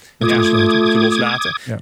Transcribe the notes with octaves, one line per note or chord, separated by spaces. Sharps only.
A3 F4 D6 D#6 G#6